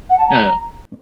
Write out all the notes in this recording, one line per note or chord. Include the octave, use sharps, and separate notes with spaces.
F#5
A5
A#5